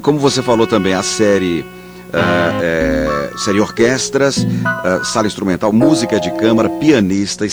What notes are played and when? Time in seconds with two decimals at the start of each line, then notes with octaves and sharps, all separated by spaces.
0.22 F#4
2.16 G#2 C4
2.80 A#1 C4
3.07 C#6 D6 E6 A6
3.78 G#4
4.37 A#2 F3 G3 B3
4.65 E5 B5 C6 D#6 F#6
5.80 E4 C5 D#5 F5 G#5 A5